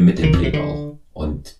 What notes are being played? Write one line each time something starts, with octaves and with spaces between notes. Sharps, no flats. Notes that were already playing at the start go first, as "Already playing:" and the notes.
D#3
F2
C3
D3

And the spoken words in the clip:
mit dem Blähbauch. Und